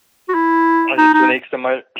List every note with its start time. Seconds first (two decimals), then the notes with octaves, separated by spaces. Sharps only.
0.29 F#4
0.34 E4
0.98 D#4
1.14 D#4